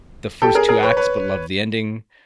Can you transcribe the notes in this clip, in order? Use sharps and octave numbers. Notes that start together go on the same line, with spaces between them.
G4 A4
G#4 A#4
G#4 A#4
B4 C#5
B4 C#5